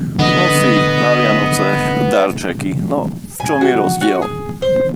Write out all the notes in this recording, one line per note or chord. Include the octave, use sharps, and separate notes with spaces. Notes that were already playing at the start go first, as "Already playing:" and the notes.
D3 B3 D#5
G#5
F#4
F#4
G#4
C5